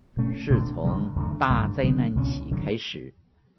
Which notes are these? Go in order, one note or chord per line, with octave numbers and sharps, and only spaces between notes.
B2 A3 C#4
B2 A3 D4
F#2 D3 F#3
E2 D3 A3
G2 D3 G3
C#3 F#3 B3 D4
C#2 B2 G3 C#4
D3 F#3